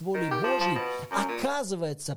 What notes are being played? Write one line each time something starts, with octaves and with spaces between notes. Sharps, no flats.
D#3
G4
F3
F3
B2
F#2
A#2